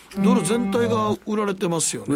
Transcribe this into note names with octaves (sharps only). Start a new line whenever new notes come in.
G3
A2